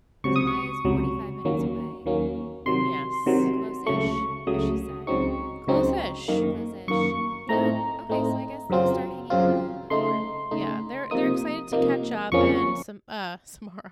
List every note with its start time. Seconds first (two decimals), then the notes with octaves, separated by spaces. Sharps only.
0.24 C#2 C3 F#3 C#6
0.36 D#6
0.47 C#6
0.85 C#2 C3 F#3
1.45 D#2 D#3 F#3 A#3 C#4
2.06 D#2 D#3 F#3 A#3 C#4
2.66 C3 D#3 F#3 C6
3.26 C3 D#3 F#3
3.86 C#2 C#3 F#3 A3 C#6
4.47 C#2 C#3 F#3 A3 D#6
5.07 C#2 C#3 F#3 C4 D#4 C#6
5.68 C#2 C#3 F#3 C4 D#4
6.28 F#2 D#3 A#3
6.88 F#2 D#3 A#3 C#6
7.49 A2 A3 C4 D#4 A#5
8.09 A2 A3 C4 D#4
8.70 F#2 C#3 F#3 C4 F4
9.30 F#2 C#3 F#3 C4 F4
9.90 C#3 A3 D#4 C6
10.51 C#3 A3 D#4
11.11 C3 F3 A#3 D#4 D#6
11.72 C3 F3 A#3 D#4
12.32 F2 C#3 F3 A#3 C#4 C#6